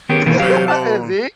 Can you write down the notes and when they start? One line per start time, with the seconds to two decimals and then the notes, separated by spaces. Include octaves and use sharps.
0.09 D#3 B3 C#4 G4 G#4 A#4
0.26 B2 D#3 E3 A#3
0.40 F#3 G4 F5
0.68 A5